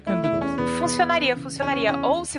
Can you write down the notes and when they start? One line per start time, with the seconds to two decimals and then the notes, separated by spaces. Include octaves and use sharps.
0.07 A3 E4
0.24 E4
0.32 E2
0.41 C#4
0.58 E2 B3
0.85 E2
1.10 E3
1.35 C#3
1.62 E2 C#4
1.88 E2 C#4